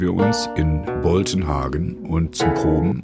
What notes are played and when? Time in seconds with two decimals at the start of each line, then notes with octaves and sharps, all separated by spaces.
0.19 A#3 D4
0.87 B2
2.40 C#3 E3 B3 A4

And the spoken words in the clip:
wir uns in Boltenhagen und zum Proben